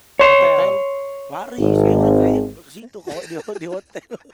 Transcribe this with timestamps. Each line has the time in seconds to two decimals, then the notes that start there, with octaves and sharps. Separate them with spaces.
0.19 C#5 C6
1.59 G#1